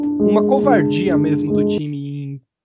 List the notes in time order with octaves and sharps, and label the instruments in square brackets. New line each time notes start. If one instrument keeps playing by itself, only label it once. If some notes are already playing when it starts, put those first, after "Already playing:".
Already playing: [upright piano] D4
G#3
D3
D3
G#3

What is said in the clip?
uma covardia mesmo do time em